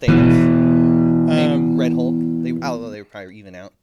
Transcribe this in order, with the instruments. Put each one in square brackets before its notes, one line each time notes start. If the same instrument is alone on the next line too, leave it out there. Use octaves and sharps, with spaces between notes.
[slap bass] B2 E3